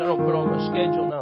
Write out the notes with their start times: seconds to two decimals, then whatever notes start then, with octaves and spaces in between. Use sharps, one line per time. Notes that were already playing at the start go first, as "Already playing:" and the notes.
Already playing: F4
0.19 D#3
0.46 G#3
0.73 F4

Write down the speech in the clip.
I don't put on my schedule now